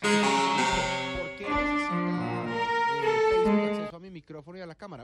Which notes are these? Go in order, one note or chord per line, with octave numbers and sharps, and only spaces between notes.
G#2 G#3 D#4
C#3 C#5 A#5
C3
D4
F3
A#2
A#4
A4
G#3